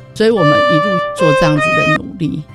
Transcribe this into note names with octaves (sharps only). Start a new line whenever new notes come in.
D5
C5
D#5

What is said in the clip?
所以我们一路做这样子的努力。